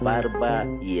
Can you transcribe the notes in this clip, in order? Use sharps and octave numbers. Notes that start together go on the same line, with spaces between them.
B2
G#6
G#4
C#3
C3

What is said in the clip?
barba y